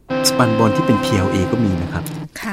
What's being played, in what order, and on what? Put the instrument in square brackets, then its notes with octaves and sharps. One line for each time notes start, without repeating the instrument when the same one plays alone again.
[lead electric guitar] D3 E3 [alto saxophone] C4 [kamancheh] C5